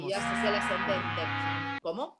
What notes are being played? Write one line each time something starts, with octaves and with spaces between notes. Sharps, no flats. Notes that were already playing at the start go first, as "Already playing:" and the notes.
D#2 C#3 E3 A#3
B3
G#2 E3 B3
C#4